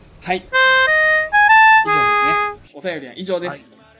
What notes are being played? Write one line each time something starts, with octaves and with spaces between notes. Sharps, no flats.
C5
D#5
G#5
A5
G#4